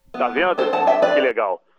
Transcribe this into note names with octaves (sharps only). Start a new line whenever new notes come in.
B3
G3
C4 A4 C5
F#5 A5
G3
E5 G5
C4 B4 D5